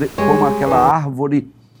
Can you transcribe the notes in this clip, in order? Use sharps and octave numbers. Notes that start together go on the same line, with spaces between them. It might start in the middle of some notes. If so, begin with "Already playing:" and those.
G3 G#3 C#5
E2 D#3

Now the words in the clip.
como aquela árvore